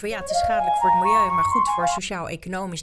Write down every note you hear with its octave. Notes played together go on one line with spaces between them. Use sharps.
C#5
D#5
F5
G#5
A#5
C#6
C#6
C6
G#5
F5